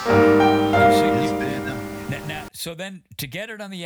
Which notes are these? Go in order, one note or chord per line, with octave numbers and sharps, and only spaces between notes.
G#2 G3 A#3
G5
G#2 G3 A#3 F5